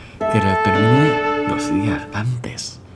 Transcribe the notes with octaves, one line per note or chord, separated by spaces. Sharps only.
A4 E5
D4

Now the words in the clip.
que lo terminé dos días antes